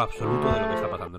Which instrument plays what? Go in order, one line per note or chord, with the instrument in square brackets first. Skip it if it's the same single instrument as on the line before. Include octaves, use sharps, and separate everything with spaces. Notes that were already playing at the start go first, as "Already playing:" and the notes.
Already playing: [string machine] A4
[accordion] D2 [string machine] G#4
[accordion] A3
F3